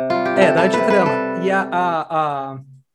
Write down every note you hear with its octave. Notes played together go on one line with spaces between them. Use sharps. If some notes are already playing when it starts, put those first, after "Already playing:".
Already playing: C3
G3 F4
G4
C3
A4
G3 A4
B4
C3
B4
G3 A4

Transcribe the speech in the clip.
É, da antitrama. E a, a, a,